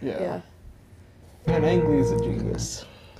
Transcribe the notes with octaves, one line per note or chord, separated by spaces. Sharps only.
A#1 A2 E3 A#4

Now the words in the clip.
Yeah. yeah. Man, Ang Lee is a genius.